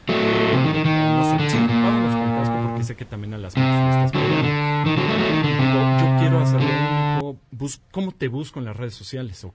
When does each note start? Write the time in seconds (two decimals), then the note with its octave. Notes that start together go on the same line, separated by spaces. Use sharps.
0.09 F#3 A3
0.52 C3
0.64 D#3
0.74 D#3
0.85 D#3
1.39 D3
1.53 A#2
1.69 A#2
3.57 C3
4.14 D3 F#3
4.29 D#3
4.43 D3
4.86 D#3
4.97 D3 F#3
5.08 F#3 A3
5.18 F#3 A3
5.29 D#3
5.44 D3
5.59 C3
6.60 D3